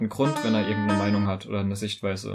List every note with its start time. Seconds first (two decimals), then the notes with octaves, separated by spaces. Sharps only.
0.25 D#4
0.36 D4
0.89 D#4